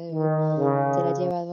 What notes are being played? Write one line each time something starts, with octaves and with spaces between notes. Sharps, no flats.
D#3
C#3